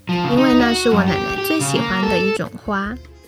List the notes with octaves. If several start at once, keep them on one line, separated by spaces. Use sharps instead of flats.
F3
C#3
D#4
F#4
F#2
G4
G4
C#3
A#3
A4